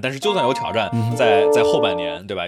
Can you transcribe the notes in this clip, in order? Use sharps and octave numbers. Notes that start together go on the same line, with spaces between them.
A#3 F5
D4 A4 A#4 D5